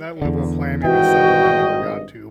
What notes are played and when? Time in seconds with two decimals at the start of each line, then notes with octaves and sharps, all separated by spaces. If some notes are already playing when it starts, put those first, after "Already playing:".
0.22 E2 D3
0.84 G#1 G2 E3 F#4 D#5 G5